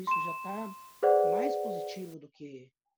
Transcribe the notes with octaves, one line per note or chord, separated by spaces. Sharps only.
C6 E7
G#4 B4 C5 D5 F#5